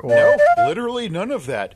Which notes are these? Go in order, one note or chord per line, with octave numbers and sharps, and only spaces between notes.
D5
D5
F5
F5